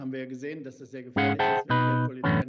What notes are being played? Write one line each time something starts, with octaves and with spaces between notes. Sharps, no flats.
G#2 C#4 G#4 F5 F#5
G#4 C5 E5 F#5 G5 A5
B2 D#4 B4
F#2 A2 D3 E3 B3 C#4